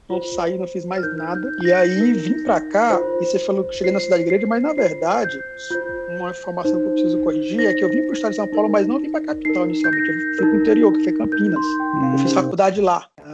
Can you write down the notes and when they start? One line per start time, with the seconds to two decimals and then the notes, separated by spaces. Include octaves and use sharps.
0.10 F4 C5
0.98 F6
1.03 D#4 A#4 G6
1.35 G6
1.65 A#6
1.96 D#4 A#4
2.90 F4 C5
3.84 F4 C5 C7
3.99 C7
4.12 C7
4.30 C7
4.77 F4 C5 C7
5.24 G6
5.70 F4 C5 G6
6.65 D#4 C5
7.58 D#4 C5 A#6
8.52 D#4 A#4
9.45 D#4 A#4 C7
9.84 G6
9.93 A#6
10.39 D#4 A#4
11.32 D#4 A#4 G6
11.56 C6
11.80 G5
12.03 F5
12.26 D#4 G4 C5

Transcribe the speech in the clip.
não saí, não fiz mais nada. E aí vim para cá, e você falou que cheguei na cidade grande, mas na verdade, uma informação que eu preciso corrigir é que eu vim para o estado de São Paulo, mas não vim para a capital inicialmente. Eu fui para o interior, que foi Campinas. Hum. Eu fiz hum. faculdade lá,